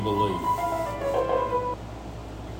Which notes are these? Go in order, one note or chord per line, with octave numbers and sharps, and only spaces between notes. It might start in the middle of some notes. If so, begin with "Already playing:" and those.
Already playing: B5 C6
B5
C6
B5
F5
E5
D5
C#5
C5
C5
B4
B4